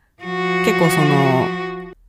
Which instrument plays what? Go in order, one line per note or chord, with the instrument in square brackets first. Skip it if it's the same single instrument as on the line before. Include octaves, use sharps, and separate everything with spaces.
[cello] F3 F#4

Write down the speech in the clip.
結構その、